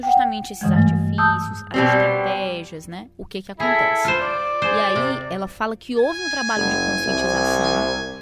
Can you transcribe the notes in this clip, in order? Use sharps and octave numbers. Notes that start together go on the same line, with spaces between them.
F#5 G5
G2 D3 E3 G3 G#3
G#2 E3 A3
A5 D#6 E6 G6
B2 G3 C4
E4 G#4 A4 A#5
F4 C5
D5
G#4 C5
C3
G#5
F#1
C2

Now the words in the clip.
justamente esses artifícios, as estratégias, né? O que que acontece. E aí ela fala que houve um trabalho de conscientização